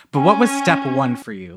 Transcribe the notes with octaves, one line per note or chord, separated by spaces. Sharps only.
C#4 G5 G#5